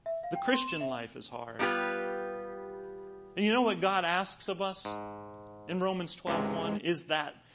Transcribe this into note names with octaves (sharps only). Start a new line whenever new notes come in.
E5
F5
G5
C6
E7
E5
G3 B3 F4 G4 B4
G#2
C#2 G#2 C3 G#3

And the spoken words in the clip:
The Christian life is hard. And you know what God asks of us in Romans 12:1 is that